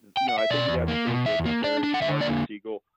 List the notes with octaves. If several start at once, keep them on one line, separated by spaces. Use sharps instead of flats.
G5
F#5
E5
B2 D5
E2
A#3
B2
E2 E5
A#3
D4 D5
D4
F#5
D3 E5
A#3 D5